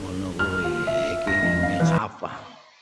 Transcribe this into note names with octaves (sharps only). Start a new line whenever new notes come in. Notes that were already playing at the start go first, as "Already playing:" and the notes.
F6
F4
E5
A#6
F2
F5
E3